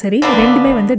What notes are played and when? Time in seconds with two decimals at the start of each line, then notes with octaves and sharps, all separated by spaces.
0.22 D3 A#3 B3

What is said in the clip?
சரி ரெண்டுமே வந்து